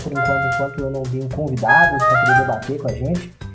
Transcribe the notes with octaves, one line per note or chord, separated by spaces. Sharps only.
F5
G#5
D#5
F5
G5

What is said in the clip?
Por enquanto, enquanto eu não tenho convidados para poder debater com a gente.